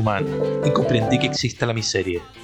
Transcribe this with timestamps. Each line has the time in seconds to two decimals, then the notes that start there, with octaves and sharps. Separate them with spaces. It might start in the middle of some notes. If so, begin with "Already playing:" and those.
0.18 D3 G3 C4 A4
0.32 B4
0.40 A4 C5
0.63 B4 D5
0.85 C5 E5
1.02 G5
1.07 D3 F#3 C4 D5 F#5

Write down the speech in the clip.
humana y comprendí que existe la miseria.